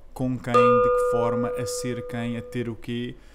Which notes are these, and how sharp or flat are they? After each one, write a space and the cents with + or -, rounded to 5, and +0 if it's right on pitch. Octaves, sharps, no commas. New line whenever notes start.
B4 +0 D#6 -40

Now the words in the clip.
com quem, de que forma, a ser quem, a ter o quê,